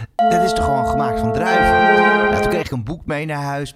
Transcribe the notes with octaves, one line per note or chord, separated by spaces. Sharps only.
A3 F5
F3 G5
G#3